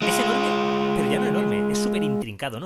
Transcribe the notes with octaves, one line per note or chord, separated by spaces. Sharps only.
G#3 F4